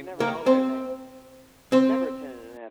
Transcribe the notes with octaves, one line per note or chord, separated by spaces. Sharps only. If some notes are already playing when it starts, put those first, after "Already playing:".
A#3 A#4
C4 C5
C4 C5